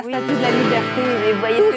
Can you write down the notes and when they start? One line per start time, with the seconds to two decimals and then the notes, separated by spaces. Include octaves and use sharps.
0.13 C3
0.28 C3 E3
0.44 A2 D3
0.53 C3
0.64 A2 D3
1.05 A2